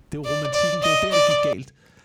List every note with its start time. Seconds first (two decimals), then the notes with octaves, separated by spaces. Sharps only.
0.25 D5
0.53 D5
0.83 D#5
1.12 D5